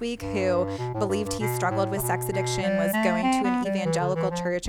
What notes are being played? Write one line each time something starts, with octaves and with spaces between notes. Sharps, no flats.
G2
B2
A2
G2
G2
B2
A2
C3
B2
B2
G3
A3
C4
B3
G3
E3
D3
E3
F3